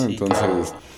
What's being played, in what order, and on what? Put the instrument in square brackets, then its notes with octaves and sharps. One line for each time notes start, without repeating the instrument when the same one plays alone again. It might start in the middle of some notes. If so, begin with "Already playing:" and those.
[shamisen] E3